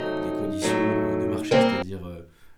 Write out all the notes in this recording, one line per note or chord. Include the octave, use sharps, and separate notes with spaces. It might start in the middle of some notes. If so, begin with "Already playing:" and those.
Already playing: C3 F#3 A3 D#4
A2 F#3 A3
C3 G3 A#3 C4